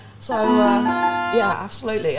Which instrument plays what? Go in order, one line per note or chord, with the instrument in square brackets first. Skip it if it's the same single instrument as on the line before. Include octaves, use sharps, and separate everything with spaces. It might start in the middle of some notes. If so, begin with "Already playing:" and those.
[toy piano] D#4
[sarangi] B3 [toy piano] F4
[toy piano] F4
[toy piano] D#4 [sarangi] F4
[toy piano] D#4